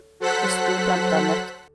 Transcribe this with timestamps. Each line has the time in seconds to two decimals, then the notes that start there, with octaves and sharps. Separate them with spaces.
0.20 F#3 A4 C5 F#5 F#6 B6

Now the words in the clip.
Det sto blant annet